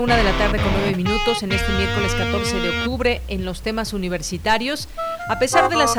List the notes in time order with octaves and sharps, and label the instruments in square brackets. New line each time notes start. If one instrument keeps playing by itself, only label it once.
[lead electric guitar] C3 E3
D2 G#2
G#4
A#3
[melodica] E5
F5
C4 F#4 G#4 C5
A#3 D#6